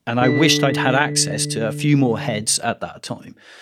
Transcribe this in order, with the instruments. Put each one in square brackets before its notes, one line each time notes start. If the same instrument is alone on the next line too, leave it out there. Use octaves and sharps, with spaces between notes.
[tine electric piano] D3 B6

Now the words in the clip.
And I wished I'd had access to a few more heads at that time.